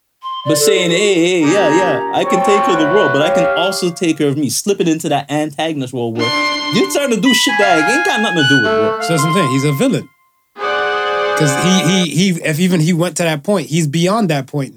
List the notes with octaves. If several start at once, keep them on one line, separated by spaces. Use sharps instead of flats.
C6
D5
A4
F4
F#4
A#2 C#4 G4 G#4 A#5
C4 F4 F#4 A4 C#5 G5
F#3 A3 F#4 B4
G4 C#5 F5
D4 C6
B5
G#5
F5
G#5
F#6
A3
F5
C6
G#4 C5 D5 F#5